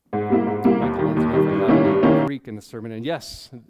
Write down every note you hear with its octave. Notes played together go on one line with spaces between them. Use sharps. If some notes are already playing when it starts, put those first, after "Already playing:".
G#2
G3 A#3 E4
G#2
G3 A#3 E4
D#2
D#3 G3
D#2
D#3 G3
G2
D#3 A#3 C#4 E4
G2
D#3 A#3 C#4 E4